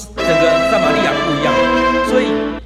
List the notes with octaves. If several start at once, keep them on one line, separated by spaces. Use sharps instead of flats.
E3 G#3 C4 E5
D3 G#3 C4 E4
D5
E3 B3 E4 C5
C5
E3 A3 D4 A4